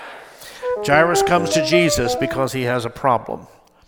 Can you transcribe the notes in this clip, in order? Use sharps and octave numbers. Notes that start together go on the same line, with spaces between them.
B4
G#3
F#3
G4
G2
D#4
D#5
D5
B3
E4
E4